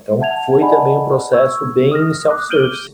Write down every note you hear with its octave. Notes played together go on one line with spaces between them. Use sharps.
E5 F#5 A5 G#6 F7
D5 D#5 F#5 G#5 A5 B5
C#6 E6 G#6
D#6 F6 A#6
D6 D#6 F#6
F6 G6 D7 D#7 F#7 G7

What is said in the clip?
Então foi também um processo bem self-service.